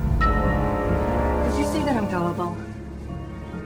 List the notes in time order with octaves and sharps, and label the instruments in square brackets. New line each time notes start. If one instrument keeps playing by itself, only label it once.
[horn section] G#2 [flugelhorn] D4 [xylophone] E6 A#6